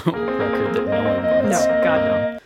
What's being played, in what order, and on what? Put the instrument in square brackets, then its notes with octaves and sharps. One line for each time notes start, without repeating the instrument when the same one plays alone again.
[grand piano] A#3 [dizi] G#4
[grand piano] C4
A#3
C4
A#3
C4
[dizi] D#5
[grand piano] A#3
[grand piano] C4 [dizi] D#5
[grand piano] A#3 [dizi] D#5
[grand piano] C4
[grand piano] A#3 [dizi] C5
[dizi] F5
[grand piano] C4 [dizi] D#5
[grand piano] A#3
C4
A#3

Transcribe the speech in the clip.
record that no one wants. No, God um, no.